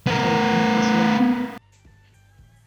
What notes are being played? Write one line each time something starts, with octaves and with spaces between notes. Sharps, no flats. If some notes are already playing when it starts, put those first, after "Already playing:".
B3 A#4